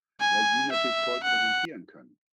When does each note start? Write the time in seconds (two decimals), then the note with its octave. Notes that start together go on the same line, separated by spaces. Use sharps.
0.20 G#5
0.72 E5
1.24 F#5